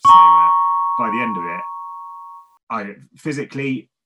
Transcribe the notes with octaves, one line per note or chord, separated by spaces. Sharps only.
A#5 C#6